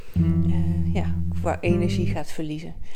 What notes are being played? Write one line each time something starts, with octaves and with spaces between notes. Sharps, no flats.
F2 E3
G#1 G3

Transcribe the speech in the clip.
uh, ja, qua energie gaat verliezen.